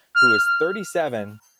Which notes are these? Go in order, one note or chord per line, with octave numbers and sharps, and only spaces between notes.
F6